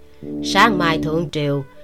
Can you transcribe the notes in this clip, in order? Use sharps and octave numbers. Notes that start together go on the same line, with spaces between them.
D2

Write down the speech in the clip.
Sáng mai thượng triều,